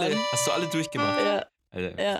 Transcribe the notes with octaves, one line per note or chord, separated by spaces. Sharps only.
D5 B5
D4 G4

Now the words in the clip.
alle, hast du alle durchgemacht? Ja, Alter, Ja.